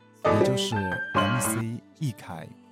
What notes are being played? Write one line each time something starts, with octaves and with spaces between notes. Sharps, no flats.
E2 B2 A4 D5 D#5
G3
A5 G6
G6
B1 G2 C#5 C6 F6 F#7
A2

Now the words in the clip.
也就是 M C 易凯